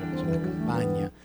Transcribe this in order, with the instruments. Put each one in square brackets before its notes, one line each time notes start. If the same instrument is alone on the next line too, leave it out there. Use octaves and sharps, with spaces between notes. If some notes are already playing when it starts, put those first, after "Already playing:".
Already playing: [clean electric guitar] E2 D3 G3 D4
[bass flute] C4
E3
F#3
A3
B3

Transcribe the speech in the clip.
lo que son las campañas,